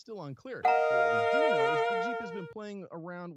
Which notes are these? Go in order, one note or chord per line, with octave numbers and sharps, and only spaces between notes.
A#4 D#5 F5 F#5 A#5